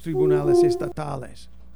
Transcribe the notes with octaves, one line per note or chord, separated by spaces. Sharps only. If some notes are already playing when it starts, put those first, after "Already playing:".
F#4
F4